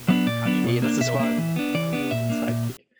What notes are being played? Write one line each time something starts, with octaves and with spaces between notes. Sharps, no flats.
F#3 B3 D4
A#2 D5
F#3 B3 D4
B2
A#3 D4
B2 E5
A#3 D4
E3
B3 D4
E3 D5
B3 D4
A#2 E5
A#3 D4
A#2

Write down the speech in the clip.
Man kann ihn nee, wahrscheinlich. Nee, das ist war mal nur so ein Sidekick.